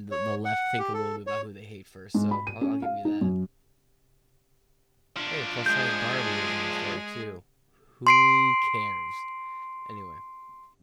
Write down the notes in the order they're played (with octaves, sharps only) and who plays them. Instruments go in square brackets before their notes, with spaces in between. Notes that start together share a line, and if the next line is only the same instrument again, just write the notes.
[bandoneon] C#5
F#5
G4
A4
C#5
[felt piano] G#2
B5
D#7
C#4
F5
D#4
F#2
[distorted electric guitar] F3 D4
[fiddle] G#3 G#4 [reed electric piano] G6
[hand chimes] C6 C7 D7